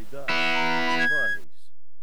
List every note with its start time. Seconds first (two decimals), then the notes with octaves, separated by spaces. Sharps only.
0.29 B3 E4
0.55 A#5
0.87 B5
0.99 G#6